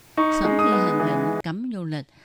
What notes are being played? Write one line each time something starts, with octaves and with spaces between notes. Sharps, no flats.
D#4 C#6
G#3
D#6
B3
E3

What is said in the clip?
Sớm thi hành lệnh cấm du lịch,